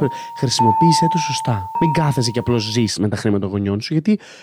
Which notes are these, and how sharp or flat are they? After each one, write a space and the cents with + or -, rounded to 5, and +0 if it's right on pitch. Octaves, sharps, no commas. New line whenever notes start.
A#5 +0
A5 +20
A#5 +10